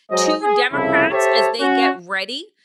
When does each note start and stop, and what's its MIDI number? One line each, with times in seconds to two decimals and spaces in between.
0.11 0.33 54
0.11 0.33 56
0.11 0.33 72
0.11 0.33 75
0.42 0.61 68
0.72 1.06 36
0.72 1.06 41
0.72 1.06 49
0.72 1.06 64
1.11 1.49 67
1.11 1.49 69
1.11 1.49 72
1.11 1.49 73
1.11 1.49 76
1.11 1.49 81
1.60 1.89 61
1.60 1.89 66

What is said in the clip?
to Democrats as they get ready